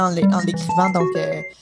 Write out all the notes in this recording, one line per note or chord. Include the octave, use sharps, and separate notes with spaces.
G3
A#6
E3
A5
C7
F#4
C#5
C7